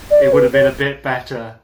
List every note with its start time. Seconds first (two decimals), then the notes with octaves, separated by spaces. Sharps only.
0.11 D5
0.22 C#5
0.33 B4
0.53 C#5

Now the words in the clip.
it would have been a bit better.